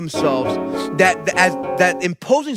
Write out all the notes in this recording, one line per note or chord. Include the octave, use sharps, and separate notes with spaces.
C#3 F#3 A3 D#4
C#3 F#3 A3 D#4
A3 C#4 A4
A3 C#4 A4
C#3 F#3 C4
C#3 F#3 C4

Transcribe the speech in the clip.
themselves that, as, that imposing